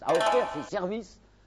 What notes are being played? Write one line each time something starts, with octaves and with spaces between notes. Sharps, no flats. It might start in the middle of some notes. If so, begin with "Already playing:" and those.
F3
C3
A3
G#3
D3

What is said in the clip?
a offert ses services